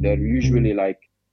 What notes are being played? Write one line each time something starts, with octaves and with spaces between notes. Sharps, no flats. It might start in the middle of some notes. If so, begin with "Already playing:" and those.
Already playing: C#2 C#3
C2 C3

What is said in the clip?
They're usually like